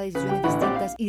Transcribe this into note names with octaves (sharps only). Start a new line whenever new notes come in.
C#3 B4
G4 G5
A1 D3 E3 F#5 B5 C#6
A#1 C4 G4 D5 F#5 D6
F5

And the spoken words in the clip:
decisiones distintas y